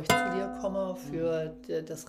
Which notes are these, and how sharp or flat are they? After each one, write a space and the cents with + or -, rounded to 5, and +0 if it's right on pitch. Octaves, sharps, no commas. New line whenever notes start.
B3 +35 F5 +0